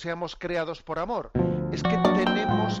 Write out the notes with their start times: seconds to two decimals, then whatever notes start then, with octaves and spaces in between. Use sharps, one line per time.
1.35 D2 B2 F3
1.85 F3 F#4 D5
2.05 F#3 A#3 D4 D5
2.27 C4 G5
2.49 A2 F#3 G#3 F4 F#5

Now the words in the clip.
seamos creados por amor, es que tenemos